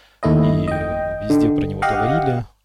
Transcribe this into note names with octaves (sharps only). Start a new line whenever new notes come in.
D#2 A3 E4 D#5
D#5 G5
D3
G4 D#5 F5 F#5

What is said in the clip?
и везде про него говорили.